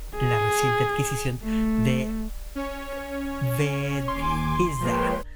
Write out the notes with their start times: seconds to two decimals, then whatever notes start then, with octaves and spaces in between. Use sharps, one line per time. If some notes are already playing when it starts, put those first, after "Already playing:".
0.16 G#4
1.44 A3
2.55 C#4 C#5
4.08 D#2 G#5 C6 D6
4.80 F3 G#3 A#3 B4 C#5 G5